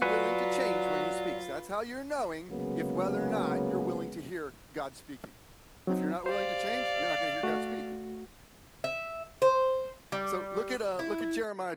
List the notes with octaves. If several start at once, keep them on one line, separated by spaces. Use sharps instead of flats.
F#3 F4 F#4 B4 D5 G#5
C2 C#3 F#3 G#3 A#3 B3
F#3 C4 D#4
G4 C5 D5 F5
A3 F#4
E5
C5
G3
E4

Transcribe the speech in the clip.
willing to change when he speaks? That's how you're knowing if whether or not you're willing to hear God speaking. If you're not willing to change, you're not going to hear God speak. So look at, uh, look at Jeremiah